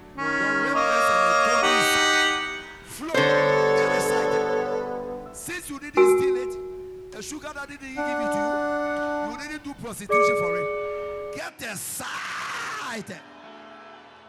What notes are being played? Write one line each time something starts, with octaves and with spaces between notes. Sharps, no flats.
D#3 C#4
A#3 C#5 D#5
D#4 G4 F#5
G2 D3 B3 A4 C5 C#5
F#4 A#4 G#5 E6
D4 F#5
G#4 D5 D6 C#7